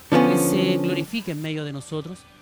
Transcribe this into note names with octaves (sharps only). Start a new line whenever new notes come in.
D3 F3 B3 C#4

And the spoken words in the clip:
Él se glorifique en medio de nosotros,